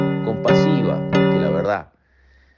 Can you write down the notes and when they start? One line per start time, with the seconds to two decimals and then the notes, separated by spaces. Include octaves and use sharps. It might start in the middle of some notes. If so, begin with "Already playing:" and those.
Already playing: D3 F#3 C#4 G4 C#5
0.48 D3 F#3 C#4 G4 C#5
1.13 D3 F#3 C#4 G4 C#5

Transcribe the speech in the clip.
compasiva, porque la verdad,